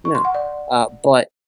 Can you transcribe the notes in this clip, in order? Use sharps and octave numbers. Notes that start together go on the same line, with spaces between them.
C#6
C6
F#5
D5